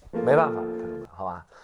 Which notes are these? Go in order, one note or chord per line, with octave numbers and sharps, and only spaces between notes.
F3 A3 A#3 F4